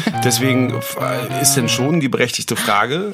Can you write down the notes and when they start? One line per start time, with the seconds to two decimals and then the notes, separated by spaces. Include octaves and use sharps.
0.13 A#2 G5
0.43 D#5
0.72 C#5
1.00 C3 D#5
1.30 C3 F5
1.45 C#3
1.60 D#3 C#5
1.68 A#2
1.78 C3